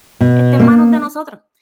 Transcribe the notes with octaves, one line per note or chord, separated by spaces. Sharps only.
B2
A#3